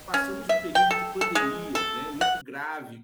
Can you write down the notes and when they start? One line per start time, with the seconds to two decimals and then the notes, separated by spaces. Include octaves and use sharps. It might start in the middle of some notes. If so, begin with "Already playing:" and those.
0.14 C#4
0.49 E5
0.75 G5
0.91 A4
1.21 A4
1.35 G#3
1.75 A4
2.21 F#5